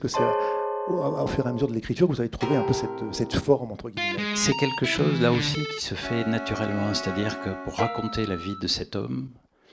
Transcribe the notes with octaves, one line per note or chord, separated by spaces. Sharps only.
G#4 C5 C#5 D#5 A5 C6
A2 C3 A#4
F4
G#3
A#5
E4
E3
D3
A4
C#4 F#4 E5
A#4 E5 F5 E6